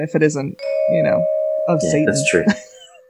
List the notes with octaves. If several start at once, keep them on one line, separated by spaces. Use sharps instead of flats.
C#5 D#5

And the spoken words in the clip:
if it isn't, you know, of Yeah, Satan. that's true.